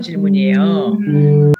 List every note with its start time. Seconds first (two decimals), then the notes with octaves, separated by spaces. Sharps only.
0.15 G3
1.07 D3